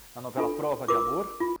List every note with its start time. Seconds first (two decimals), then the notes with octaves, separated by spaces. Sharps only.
0.37 D4 F4 A4
0.88 F4 A#4 D6
1.40 F4